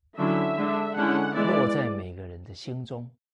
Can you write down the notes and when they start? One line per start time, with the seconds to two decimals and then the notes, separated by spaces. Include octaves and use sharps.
0.18 D3 F#3 C#4 E4 E5
0.57 D3 G#3 D4
0.96 D3 G#3 C#4 E4 F#5
1.35 E3 G#3 B3 E4 D5